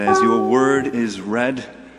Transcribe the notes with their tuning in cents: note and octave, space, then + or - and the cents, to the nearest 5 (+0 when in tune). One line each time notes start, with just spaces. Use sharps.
F#4 +45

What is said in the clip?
as your word is read,